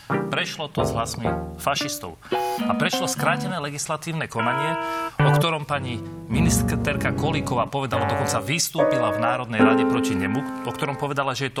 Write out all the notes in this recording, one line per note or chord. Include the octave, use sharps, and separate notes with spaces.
C#3 E3 G3 A#3 D4 G4
G#1 D2 C3 G#5
D#2 F3 C#4
D4
F#4 B4 F5 G#5
G#3 A#3 B3 D#5
C4 C5 F#5
D2 B3
E4 A#4
D3 G4 B4
G1 E3
C2 F2 A#2 F#3 G#3 A#3
F#1 B2 E3 G3 G#3 C#4
G2 D3 C#4
D#4 B4 C#5 D5
G#3 C4 A4 F6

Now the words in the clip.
prešlo to s hlasmi fašistov. A prešlo skrátené legislatívne konanie, o ktorom pani ministerka Kolíková povedala, dokonca vystúpila v Národnej rade proti nemu, o ktorom povedala, že je